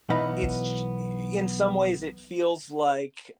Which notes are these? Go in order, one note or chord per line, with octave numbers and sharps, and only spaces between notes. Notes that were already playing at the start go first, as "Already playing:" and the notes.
B1 E3 B3 D#4 F5 B5